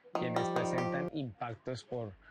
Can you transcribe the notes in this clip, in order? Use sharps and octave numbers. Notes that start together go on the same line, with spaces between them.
D#3 F3
G3
D#3
G4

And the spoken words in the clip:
quienes presentan impactos por